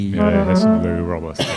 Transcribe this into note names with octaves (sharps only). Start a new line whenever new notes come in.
G#3
G3
F#3
A3